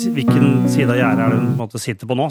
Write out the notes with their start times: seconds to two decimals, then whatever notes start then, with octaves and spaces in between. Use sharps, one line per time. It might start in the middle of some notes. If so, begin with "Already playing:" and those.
Already playing: A#3
0.28 B2 F#3
0.65 C#4
1.02 C3 F#3
1.27 B2
1.38 C#3